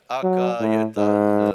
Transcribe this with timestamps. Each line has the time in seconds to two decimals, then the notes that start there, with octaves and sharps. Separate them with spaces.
0.23 F#3
0.60 A2
0.97 G#2